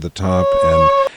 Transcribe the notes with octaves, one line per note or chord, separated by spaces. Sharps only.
C#5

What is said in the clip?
the top, and